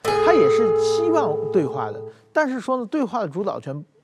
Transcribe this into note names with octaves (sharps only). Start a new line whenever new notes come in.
A2 G#4